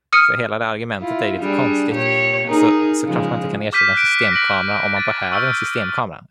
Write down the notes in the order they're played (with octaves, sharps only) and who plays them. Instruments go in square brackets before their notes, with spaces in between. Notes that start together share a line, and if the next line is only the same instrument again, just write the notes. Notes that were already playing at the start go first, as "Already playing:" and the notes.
[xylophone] D#6 F6 C#7 D#7
[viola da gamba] E4 F4
G3 D4 G#4
A#2 G4 C#5
D#4 G#4 A#4
C#3 F3 G#3
[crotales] D6 F6 G6 B6 D#7
F#6 D7
A#6 B6 D7 F#7
A6 D#7
C#6 E6 F6 G6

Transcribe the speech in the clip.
Så hela det argumentet är lite konstigt. Så, så klart man inte kan ersätta en systemkamera om man behöver en systemkamera.